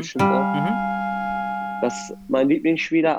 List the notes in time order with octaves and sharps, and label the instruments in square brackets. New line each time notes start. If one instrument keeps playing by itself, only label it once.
[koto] G3 [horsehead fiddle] F5 G#5